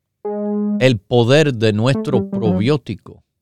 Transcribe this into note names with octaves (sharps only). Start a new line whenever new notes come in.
G#3
A3
G3
G3
F3
F#3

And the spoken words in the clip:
el poder de nuestro probiótico